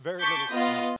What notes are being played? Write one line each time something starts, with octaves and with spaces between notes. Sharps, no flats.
A5 C#6 D6 G6 B6
B3 F4 D#5